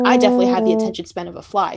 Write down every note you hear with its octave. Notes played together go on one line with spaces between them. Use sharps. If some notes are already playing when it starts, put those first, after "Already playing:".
Already playing: B3
A3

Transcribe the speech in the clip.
I definitely have the attention span of a fly.